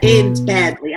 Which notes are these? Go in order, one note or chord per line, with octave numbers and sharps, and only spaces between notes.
B2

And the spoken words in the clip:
end badly.